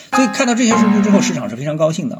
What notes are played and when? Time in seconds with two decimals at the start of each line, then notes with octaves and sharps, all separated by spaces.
0.13 C4 G#5 D#6
0.71 B1 G3 A#3 C6
1.13 B3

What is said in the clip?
所以看到这些数据之后，市场是非常高兴的。